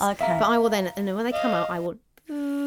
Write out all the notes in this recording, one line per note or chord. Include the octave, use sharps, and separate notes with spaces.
E5 F5 A#5
D#5 F5